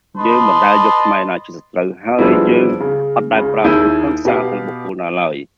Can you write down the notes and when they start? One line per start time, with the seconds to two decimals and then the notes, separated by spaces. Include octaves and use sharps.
0.18 B4 D#5 A5 C6
2.19 F3 G3 G#3 B3 D4 E4
2.80 C#3
3.33 C#2 C#3
3.64 D#2 A#3 E4 G#4 G6 D#7
4.25 B2 G4 F5